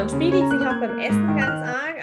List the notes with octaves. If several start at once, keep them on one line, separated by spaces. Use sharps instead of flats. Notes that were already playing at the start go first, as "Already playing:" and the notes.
Already playing: D#2
C#3
C#4 C#5
A#5
A#3 F#6
F#6
A#3 G#6
A#3
G#2
D#3
F#6
D#3 F6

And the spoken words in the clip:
und spiegelt sich auch beim Essen ganz arg.